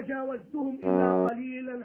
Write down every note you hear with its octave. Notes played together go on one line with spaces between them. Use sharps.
F#2